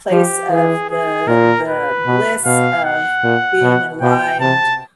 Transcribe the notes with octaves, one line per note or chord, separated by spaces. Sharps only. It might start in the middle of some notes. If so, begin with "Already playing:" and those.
F3 G4
E3 G#4
G#4
A#2 A#4
B4
B2
B2 F5
F#5
A#2
B2
B2 G5
C3 A5